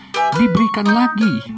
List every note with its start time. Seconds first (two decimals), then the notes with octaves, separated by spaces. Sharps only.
0.14 G4 B4 E5 G#5
0.32 B4 B5 F6
0.57 C#6
0.86 D#4 G6
1.21 C#5 F6